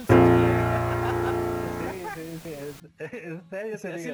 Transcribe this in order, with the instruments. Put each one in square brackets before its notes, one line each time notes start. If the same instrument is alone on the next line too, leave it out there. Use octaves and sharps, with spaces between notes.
[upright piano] A#1 F2